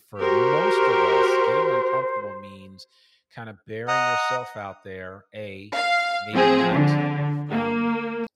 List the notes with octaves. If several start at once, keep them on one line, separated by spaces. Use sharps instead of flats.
F#4 G4 A#4 C5
D#5 F#5 A#5 D#6
F5
F3 C4 G#4
D3
A#3